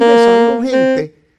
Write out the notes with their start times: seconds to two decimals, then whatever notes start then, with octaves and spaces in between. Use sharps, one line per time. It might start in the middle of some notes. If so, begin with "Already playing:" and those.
Already playing: A#3
0.73 C4